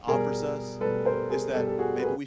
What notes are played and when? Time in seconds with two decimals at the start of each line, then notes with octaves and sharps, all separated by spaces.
0.07 B2 G3 G#4 A#4
0.81 G3 A4 B4
0.85 B2
1.05 A#4 C5
1.30 G#4 A#4
1.54 B2 G3 G4 A4
1.68 A4
1.79 F#4 G#4
1.99 B4
2.04 G#4 A#4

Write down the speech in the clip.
offers us is that maybe we